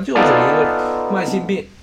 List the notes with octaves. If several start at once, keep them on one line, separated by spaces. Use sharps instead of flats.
B3 D#4 F4 A4 D5 G#5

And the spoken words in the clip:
就是一个慢性病，